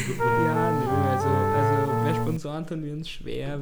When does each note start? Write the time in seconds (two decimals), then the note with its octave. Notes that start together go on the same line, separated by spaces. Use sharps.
0.20 A#2 A#4
0.55 A4
0.87 G2 G4
1.21 G2 A4
1.54 A2
1.87 A#2 A4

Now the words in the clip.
Ja, nö, also, also bei Sponsoren tun wir uns schwer.